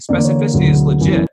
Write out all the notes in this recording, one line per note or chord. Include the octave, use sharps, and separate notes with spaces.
E2 D3 A#3 D5
C#5
A#4
E1 D2 C#3 F#3
F#1 F#2 E3 B3